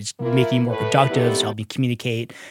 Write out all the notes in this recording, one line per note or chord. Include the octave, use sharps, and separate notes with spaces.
E3 A#3 E4 F4 A#4
A2 B4
C3 D#3 G3 B3 E4 A4